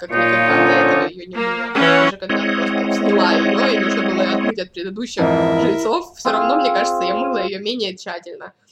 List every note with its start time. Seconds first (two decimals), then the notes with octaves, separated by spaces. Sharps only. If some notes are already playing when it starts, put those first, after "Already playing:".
0.12 A#2 D#4 F4 C#5
0.49 D3 F3 C#4
1.37 A#3
1.74 E3 C#4 F#5
2.30 G#3 C4 E4 C#5 D#5 F#5
5.18 F2 G#2 E3 E4 A#4 E5
6.25 C4 F4 G#4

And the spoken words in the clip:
как никогда до этого ее не мыла, даже когда просто сняла ее и нужно было отмыть от предыдущих жильцов, все равно, мне кажется, я мыла ее менее тщательно.